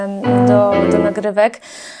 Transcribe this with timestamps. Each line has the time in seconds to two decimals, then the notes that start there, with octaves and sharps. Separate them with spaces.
0.24 A#2 A3 B3 B4
0.72 F2 E4 A4 C#5